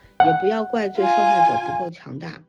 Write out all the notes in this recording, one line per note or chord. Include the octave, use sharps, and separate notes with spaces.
F#5
F4 G#5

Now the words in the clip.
也不要怪罪受害者不够强大。